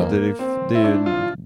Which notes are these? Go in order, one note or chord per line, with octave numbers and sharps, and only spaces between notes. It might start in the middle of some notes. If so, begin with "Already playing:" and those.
Already playing: A#3
C4
E4
D4
F4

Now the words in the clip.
att det, är, det är ju,